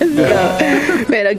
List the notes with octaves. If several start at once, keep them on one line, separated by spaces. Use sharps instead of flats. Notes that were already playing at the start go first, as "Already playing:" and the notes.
C3
F#2
C#3
F#3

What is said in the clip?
No. Pero